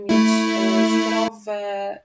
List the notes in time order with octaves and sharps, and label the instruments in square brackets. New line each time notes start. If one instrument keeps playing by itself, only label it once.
[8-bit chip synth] A3 E4